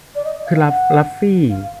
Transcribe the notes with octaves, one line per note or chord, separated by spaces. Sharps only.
D5
D#5
F5
F#5
F5